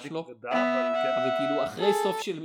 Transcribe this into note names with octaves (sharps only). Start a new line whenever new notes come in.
B3 E5
F#5
G#4 A4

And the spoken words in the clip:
שלו פרידה, אבל כן. אבל כאילו אחרי סוף של